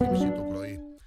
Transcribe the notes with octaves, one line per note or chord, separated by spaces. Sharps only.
B3
F#3
D4